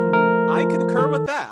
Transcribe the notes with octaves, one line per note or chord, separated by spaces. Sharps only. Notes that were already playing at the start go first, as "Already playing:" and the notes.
Already playing: F3 A3 A#4 C5
A3 A#4
F3
D#3 A4